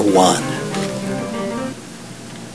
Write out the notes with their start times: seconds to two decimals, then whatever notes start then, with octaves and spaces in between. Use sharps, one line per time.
0.08 F3
0.14 C4
0.24 C#2 A#3
0.40 C3 D#3
0.56 D#2 G#3
0.71 D#3 G3
0.87 C2
1.03 C3 G3
1.18 G2 A#3
1.34 G3 A#3
1.50 A#3
1.57 C4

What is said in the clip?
one.